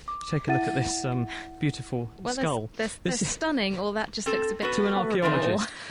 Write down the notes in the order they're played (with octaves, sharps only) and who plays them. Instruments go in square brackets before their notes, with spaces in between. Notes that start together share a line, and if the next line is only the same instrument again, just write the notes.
[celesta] D6
E4 E5 F#5 A6 D#7
[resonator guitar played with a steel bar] C4 A4
B3 F#4 A4 B4
D3 F3 A3 C4 D#4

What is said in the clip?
take a look at this um, beautiful well, skull. They're, they're, they're stunning, or that just looks a bit to an archaeologist.